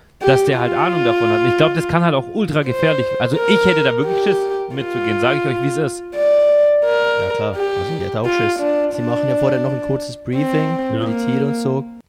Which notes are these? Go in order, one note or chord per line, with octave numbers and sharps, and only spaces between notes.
G4
F4
C5
A#4
G4
F4
D5
A#4
G4
F4
D4
D4
C4
A#3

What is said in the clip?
dass der halt Ahnung davon hat. Und ich glaube, das kann halt auch ultra gefährlich. Also ich hätte da wirklich Schiss mitzugehen, sage ich euch, wie es ist. Ja, klar. Also ich hätte auch Schiss. Sie machen ja vorher noch ein kurzes Briefing Ja. über die Tiere und so.